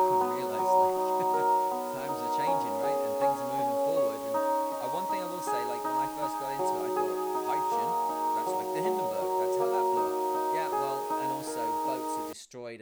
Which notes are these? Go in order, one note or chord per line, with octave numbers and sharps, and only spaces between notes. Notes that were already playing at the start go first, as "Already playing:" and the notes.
Already playing: F#3 D#4
B3
F#3
D#4
A#4
B3
D#4
C#4
G#4
C#4
C#4
C#5
D#4
D#4
D#4
G#4
D#4
D#4
F#3
G#4
D#4
A#3
D#4
F#3
F#3
F#3
A#3
D#4
D#4
G#4
D#4
A#4
D#4